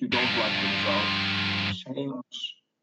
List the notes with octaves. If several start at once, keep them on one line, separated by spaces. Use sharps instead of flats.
G2 F3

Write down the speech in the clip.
you don't like the result, change